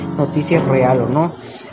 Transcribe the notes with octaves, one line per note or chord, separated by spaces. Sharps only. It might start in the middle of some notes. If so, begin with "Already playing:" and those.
Already playing: F#2 C#3 E3 A3 C#4
C#2 C#3 F#3 A3 C4